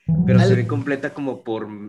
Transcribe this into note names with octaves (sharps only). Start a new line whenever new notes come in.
E3
F#3
A#2